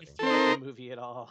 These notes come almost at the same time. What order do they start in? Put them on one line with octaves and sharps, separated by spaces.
A4 C4 C5 D#4 A#4